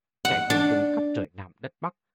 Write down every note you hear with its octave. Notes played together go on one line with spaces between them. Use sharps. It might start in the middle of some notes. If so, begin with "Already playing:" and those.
F#5
D4